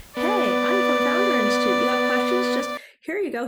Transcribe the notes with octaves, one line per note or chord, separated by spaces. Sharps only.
B3 D5